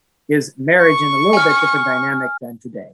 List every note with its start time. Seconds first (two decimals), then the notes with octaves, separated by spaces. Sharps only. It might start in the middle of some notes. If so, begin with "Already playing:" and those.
0.82 C#6
1.33 G#5 F6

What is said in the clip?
is marriage in a little bit different dynamic than today.